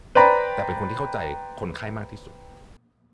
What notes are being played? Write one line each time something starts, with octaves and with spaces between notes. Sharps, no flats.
B4 C5 D5 G5 A#5 B5